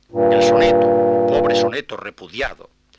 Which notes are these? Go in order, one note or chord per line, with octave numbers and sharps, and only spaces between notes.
G2 A#2